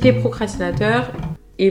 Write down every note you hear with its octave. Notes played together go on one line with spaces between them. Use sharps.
A#2 A3
G2
C#4
B2 D3
D#3 F3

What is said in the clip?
tu es procrastinateur et